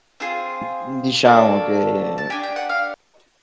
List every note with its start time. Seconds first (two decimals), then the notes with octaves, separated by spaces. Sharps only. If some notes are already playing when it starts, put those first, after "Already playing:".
0.20 C4 F4 G#4
1.25 A#3 D4 F#4 A4 A5
2.18 A5
2.30 D4 G4 G#5
2.43 G5
2.56 F#5
2.69 F5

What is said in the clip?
diciamo che